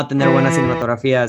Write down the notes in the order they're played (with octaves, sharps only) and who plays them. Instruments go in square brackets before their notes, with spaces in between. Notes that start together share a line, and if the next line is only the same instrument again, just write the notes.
[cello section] E3